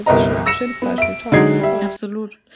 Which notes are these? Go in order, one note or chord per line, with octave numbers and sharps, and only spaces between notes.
G1 C2 A#4 B4 D#5 A#5
E6 A#6 C#7 E7
B3
E5 D7
D3 F#3 G#3 D#4 G#6 C7
G3 E5